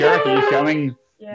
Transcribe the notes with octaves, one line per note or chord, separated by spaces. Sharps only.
A4
D5
G4
G#4
C5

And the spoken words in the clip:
Eric? Are you selling? Yeah.